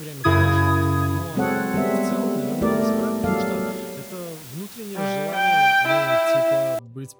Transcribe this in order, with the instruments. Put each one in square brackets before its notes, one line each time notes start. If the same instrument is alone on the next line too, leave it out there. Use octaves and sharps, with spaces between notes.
[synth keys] F#2 C#3 E4 D#6 G#6
[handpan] F#3 G#3 C4 A4 C#5 F#5
G3 G#3 B3 C4 A4 E5
A3 E4 G4 A#4 D5
F#3 G3 A4 F5
[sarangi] G3
G5
E4